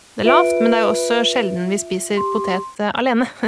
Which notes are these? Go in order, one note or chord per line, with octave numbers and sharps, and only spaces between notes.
F4 B4 E5 D7
G4 C6